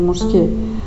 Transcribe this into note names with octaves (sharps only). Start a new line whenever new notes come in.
A3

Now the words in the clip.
мужские.